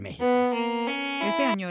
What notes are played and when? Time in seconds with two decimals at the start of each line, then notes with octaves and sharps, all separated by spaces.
0.20 B3
0.54 A#3
0.87 C#4
1.20 E4